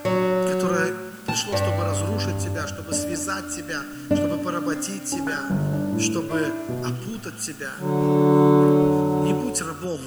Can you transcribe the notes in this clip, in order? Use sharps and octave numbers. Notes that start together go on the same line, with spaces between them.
F#3
A5
G2
D4
D4
C#4
F#6
G1
D4
A2
E4
B2
D3 F#3